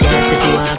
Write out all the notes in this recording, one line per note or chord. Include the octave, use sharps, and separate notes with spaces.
A#3 F#4
A#3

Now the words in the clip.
Yeah, say she want